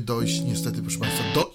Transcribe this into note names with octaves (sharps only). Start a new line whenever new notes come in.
E3 C#4
C3 A4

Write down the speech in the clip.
dojść niestety, proszę Państwa, do